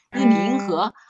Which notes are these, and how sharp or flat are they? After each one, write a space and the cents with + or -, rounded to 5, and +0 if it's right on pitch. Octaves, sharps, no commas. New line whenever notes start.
G3 +25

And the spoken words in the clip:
那个李银河，